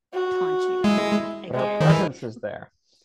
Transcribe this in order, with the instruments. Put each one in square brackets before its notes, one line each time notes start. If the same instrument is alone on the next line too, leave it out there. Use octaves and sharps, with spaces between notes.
[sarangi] F#4
[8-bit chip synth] G#3 [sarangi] E4
[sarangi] G#3
[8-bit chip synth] D#3
E3